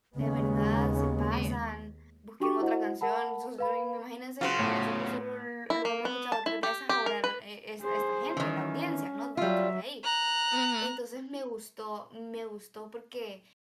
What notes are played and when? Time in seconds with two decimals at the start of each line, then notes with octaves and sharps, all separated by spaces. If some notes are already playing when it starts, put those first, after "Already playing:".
0.15 D#2 C#3 G#3 B3
2.40 D4 F#4 G4 G5 C#6 D6
2.61 E4 F#4 C5 D#5 F#5
3.01 A#4 F#5 A5 B5
3.58 B4 F5 B5
4.41 C#3 F#3 F4 F#4 C5
4.59 A2 A3 B3 C#5
5.70 E4
5.85 A#3
6.05 B3
6.32 A5
6.46 E4
6.63 G4
6.89 G4
7.06 A#4
7.24 B4
7.81 G#4 C5
8.37 D#3 E3 C#4
9.37 F#3 G3 F4 E5
10.04 A#5 F#6